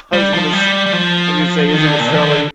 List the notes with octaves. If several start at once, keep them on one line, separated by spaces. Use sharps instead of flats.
G3
F3
G3
G3
F3
D#3
D3
A#2
F3
D#3
D3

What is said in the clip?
I was gonna, say, I was gonna say, isn't it Sully?